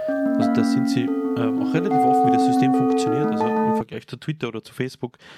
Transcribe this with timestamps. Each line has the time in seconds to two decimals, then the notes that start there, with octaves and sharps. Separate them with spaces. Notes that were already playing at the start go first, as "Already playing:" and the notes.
Already playing: D#5
0.08 C#4
0.26 A#3
0.42 A#3 F5
0.58 C#4
0.75 C#4
0.91 C4
1.08 A4
1.25 C4
1.41 C4
1.58 D#4
1.74 A4
1.90 C4 F#5
2.08 A4
2.24 C4
2.41 C4
2.57 C4
2.74 A4
2.90 A4
3.07 D#4
3.24 A3
3.40 A4 A5
3.57 A3